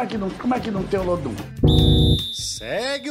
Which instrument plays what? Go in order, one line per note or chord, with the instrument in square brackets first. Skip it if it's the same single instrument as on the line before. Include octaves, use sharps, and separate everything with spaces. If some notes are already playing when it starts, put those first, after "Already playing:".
[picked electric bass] G#1 D2 B2 D#3